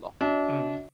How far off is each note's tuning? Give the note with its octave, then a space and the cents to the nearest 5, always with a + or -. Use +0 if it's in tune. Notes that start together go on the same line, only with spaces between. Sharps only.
D4 -30 F#4 +0 E5 -40